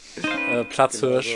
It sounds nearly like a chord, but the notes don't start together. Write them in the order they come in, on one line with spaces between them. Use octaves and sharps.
D#4 C5 F5 C#4 B4